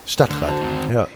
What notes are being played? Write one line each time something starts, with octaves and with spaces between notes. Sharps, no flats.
D2 D3
F#4 C5 A5
F#1 D2 D#3 C4 D#4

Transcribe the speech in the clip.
Nee. Stadtrad. Ja.